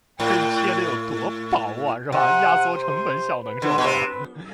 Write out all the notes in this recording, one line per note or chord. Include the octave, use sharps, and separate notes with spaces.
A2 G5
C3 F#5
C5
B4
D3
B2
C3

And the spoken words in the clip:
这切的有多薄啊，是吧？压缩成本小能手啊！